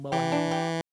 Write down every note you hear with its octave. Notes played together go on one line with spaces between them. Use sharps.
E3 G4
D4
G4